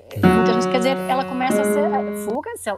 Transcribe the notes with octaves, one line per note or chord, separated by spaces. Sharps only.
F#3
G#3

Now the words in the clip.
que, muitas vezes, quer dizer, ela começa a ser fuga,